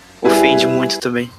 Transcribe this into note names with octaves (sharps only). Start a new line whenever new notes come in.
G3 E4 G#4 B4